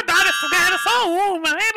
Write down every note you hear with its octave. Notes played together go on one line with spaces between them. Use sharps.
D6 F6 G6 G#6 F#7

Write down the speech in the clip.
38 rodadas, vocês ganharam só uma.